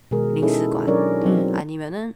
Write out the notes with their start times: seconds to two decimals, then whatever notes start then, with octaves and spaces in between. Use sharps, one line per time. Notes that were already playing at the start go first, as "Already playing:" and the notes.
0.11 B2 D#3 G#3 G#4 A#4
0.42 C#4 D#4 E4 G#4 A4
0.87 F#3 C#4 D4 A#4 C#5 D5
1.22 F#3 C4 D#4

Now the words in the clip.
领事馆，嗯啊，你们呢？